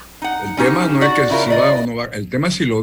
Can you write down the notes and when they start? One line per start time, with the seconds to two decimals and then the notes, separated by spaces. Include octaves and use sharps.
0.22 D#4 F#5
0.57 D3 C#4 D#4 G4
1.01 F#4 D5 F#5
1.30 C#3 E4 F4 A#4
1.50 D5 D#5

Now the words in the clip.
El tema no es que si va o no va, el tema es si lo